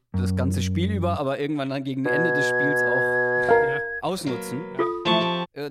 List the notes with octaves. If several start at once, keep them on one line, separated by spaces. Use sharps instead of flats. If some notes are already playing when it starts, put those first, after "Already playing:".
F#2
B2 G#6
A#4 F5
F#3 A#3 B4
F4 A4 D#6
E3 F3 A3 E5 A5 C#6
C4 G4 E5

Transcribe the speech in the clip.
das ganze Spiel über, aber irgendwann dann gegen Ende des Spiels auch Ja, ausnutzen. ja. Äh,